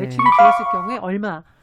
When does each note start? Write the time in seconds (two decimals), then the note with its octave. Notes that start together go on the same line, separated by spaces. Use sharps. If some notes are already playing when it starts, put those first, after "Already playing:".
0.19 C#6
0.26 B5
0.32 D6
0.39 F5
0.45 C#6